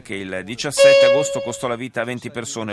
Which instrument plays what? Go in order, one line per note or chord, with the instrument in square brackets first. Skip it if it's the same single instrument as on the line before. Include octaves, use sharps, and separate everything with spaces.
[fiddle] C#5